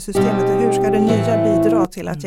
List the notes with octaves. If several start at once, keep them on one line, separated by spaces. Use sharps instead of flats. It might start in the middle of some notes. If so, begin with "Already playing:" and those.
B2 G3 C4 D#4 G4
A2 E3 A3 C4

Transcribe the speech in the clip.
systemet? Hur ska det nya bidra till att mm.